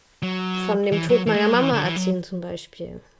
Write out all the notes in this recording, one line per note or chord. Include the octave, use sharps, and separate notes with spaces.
F#3
E3
F#3
E3
A3
G#3
F#3
E3
D3
E3
F#3